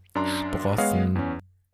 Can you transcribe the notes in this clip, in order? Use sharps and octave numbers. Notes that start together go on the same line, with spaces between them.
F#2 D4 A#5 C6
G#3 B3 C#5 D#5 F5 F#5
E2 C#4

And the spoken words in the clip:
Sprossen,